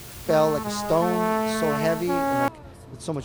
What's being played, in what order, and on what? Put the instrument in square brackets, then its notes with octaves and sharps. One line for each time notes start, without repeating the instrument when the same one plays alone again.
[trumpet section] A3
G#3
A3
C#4